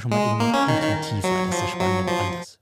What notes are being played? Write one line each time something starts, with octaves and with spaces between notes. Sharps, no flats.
G#3
A#3
C#4
D#3
D#3
F#3
F3
F#3
F3